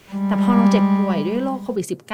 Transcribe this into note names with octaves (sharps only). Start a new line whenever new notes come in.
G3 G#3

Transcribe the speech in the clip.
แต่พอเราเจ็บป่วยด้วยโรคโควิด